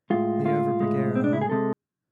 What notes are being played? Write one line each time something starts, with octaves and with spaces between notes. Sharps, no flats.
A2 G#3 F4
F4
A2 G#3
C4
D4
E4
G#4
C3 G#3 A4